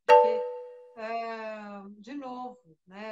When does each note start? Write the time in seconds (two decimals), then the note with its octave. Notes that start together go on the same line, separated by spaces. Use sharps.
0.09 B4 D5 A5